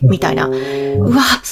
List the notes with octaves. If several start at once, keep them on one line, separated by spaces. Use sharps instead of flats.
C3
C#3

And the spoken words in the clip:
みたいな、うん。うわ、